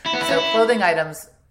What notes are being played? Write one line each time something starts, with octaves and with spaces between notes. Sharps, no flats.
E4
B3
E4
C#4
E4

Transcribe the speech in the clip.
So clothing items